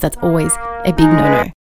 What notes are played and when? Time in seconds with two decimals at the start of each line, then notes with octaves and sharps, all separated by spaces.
0.16 A#3
0.97 G#3 D#4
1.24 B4